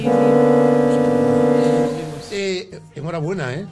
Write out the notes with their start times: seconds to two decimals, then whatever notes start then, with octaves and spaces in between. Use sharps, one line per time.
0.02 D3 A#3 B3 C#4